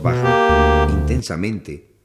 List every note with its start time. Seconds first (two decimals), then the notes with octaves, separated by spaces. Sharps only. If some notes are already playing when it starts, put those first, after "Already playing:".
0.05 B2
0.23 A#3 G4
0.49 D2